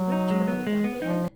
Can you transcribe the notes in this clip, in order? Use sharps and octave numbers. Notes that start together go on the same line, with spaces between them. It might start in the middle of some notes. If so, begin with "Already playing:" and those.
Already playing: F#3
D#4
G#3
B3
G#3
B3
F3 D#4